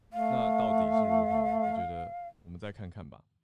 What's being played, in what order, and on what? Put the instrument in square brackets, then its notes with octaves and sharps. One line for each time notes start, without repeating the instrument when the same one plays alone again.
[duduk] A3 [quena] F5